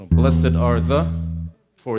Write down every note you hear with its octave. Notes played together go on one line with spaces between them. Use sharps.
E2